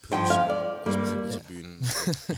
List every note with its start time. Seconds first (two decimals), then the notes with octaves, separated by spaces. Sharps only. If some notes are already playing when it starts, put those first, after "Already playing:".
0.12 G2 F3 G5
0.30 F5
0.49 D5
0.86 G2 G3 A#3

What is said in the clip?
Pølser også bliver på Ja. tribunen.